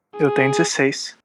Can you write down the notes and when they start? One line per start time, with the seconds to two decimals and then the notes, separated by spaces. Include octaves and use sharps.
0.19 G#4